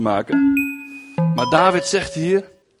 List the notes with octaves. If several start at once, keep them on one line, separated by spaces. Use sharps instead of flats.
C#4
D#7
E3
B5
C#5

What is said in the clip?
maken. Maar David zegt hier,